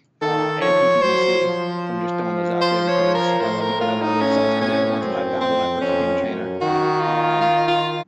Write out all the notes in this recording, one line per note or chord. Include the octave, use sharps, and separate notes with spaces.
D#3 A4
F3 C#5
F#3 C5
F3
C5
C#5
A#4
A2 C5
A#4
F4
D#4
C#4
C#4
F#2 C4
F2 C4
F2 C#4
F#2
D#3 F#4
F4
F4
F4